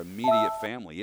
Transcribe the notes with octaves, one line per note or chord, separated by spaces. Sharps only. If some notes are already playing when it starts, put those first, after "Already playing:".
E5 A5 E6